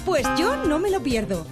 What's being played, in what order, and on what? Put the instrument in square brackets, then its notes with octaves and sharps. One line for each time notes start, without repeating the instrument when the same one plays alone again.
[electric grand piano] C4 G#5 D#6 G6